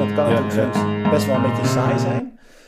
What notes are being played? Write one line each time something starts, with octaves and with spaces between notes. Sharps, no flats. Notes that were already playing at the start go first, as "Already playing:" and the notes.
Already playing: G#2
G#2
G#2
G#2
A#2
C3
A#2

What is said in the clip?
Het kan natuurlijk soms best wel een beetje saai zijn.